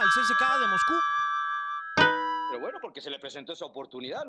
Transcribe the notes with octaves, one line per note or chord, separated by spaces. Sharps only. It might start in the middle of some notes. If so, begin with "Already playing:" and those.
D6 E6 G6 G#6
D#4 B4 B5